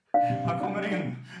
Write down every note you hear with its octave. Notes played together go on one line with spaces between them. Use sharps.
D4 F5
C3
C3
D4
G3
D4